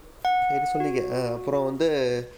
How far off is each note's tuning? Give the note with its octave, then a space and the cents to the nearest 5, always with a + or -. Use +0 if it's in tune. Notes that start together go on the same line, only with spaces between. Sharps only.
F#5 -20
F#4 -15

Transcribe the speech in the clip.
சரி சொல்லிக்க அப்புறம் வந்து.